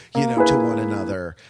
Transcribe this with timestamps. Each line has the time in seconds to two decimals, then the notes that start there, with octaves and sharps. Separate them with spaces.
0.15 A#3
0.37 E4 G#4 B4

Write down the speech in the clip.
you know to one another